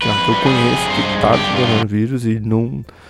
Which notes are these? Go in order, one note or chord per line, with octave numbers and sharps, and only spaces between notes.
F2 B4
F2
G3
C4 G#4
F2
C3
G2 C5
G#3
G2
D3 G4
G2
F4
D3